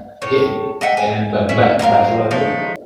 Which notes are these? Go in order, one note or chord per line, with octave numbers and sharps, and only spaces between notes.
A2 C#5
D#5 E5 F#5 G5
G#5
F#3 C#4 E4 E5
F#3 C4 A#4 F5
F3 G#3 A3 D#4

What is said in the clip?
Jadi jangan babak Rasulullah itu